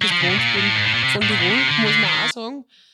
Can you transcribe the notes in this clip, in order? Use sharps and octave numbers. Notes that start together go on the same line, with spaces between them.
F#3
F3
C#3
C3
A#2
A2
G#2
A2
A#2
C3
A2
A#2
B2
C3
D3
D3
D#3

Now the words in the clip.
das gewohnt bin von Tirol, muss man auch sagen.